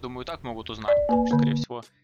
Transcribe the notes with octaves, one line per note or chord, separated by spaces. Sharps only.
D5
A#3 B4 G#5
D3 A#3